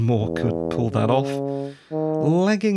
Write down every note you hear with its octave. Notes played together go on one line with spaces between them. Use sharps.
E2
C#3
D#3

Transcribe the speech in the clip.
Moore could pull that off. Legging